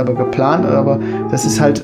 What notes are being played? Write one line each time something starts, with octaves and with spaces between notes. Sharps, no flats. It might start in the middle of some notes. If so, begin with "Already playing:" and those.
Already playing: A#2 F#3
G4
F4
F4
F#4
A2 F#3 G4
F4
F#4
F#4
G4
G#4
G#4
A2 F3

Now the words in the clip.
aber geplant, aber das ist halt,